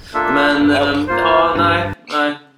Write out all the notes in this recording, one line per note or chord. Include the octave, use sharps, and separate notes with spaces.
A#3 D4 F4 A4 E5
G2
A#3 F4 C5
G2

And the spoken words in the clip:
Men ehm, ja, nej, nej.